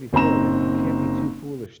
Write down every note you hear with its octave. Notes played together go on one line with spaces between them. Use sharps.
F#1 C4 D#4 A#5 E7